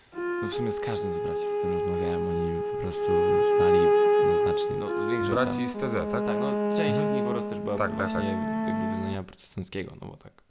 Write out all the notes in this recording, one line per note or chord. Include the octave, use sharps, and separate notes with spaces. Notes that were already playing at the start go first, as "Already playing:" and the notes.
F4
G#4
G#4
F4
B3
G#3
A3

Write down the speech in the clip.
no w sumie z każdym z braci, z którym rozmawiałem, oni po prostu znali no znacznie, no większość tam, Braci z TZ, tak? Tak, no część Mhm. z nich po prostu też była Tak, tak, właśnie jakby wyznania protestanckiego, no bo tak